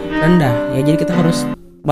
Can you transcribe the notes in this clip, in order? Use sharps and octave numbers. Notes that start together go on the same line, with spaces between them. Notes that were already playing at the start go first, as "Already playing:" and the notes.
Already playing: F2 D#3 G3 D4
D#4
C3 G3 C4 D4
D4
D3 F3 G#3 B3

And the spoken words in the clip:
rendah ya. Jadi kita harus